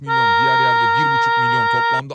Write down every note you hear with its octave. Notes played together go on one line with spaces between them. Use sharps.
A#4